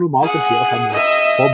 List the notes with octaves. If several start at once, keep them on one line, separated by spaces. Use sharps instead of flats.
G#4 F#5
D#5 E5